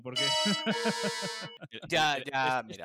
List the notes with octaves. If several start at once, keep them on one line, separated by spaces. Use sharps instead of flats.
D#4 D#5 E5 C#7 F#7
A3 A#4 B5 G#6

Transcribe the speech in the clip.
Porque Ya, ya, mira.